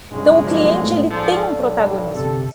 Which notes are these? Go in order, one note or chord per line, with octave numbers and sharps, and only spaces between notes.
B1 G2 C#3 G#3
F3 G3 A#3
A2 A3 B3
G#2 F3 A4 D5
B1 G2
G1 C3 A4